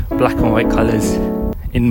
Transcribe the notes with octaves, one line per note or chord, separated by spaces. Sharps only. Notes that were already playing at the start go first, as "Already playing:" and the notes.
C#4 E4
B3 D#4
A3 C#4
F#3 A3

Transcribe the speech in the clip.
black and white colors in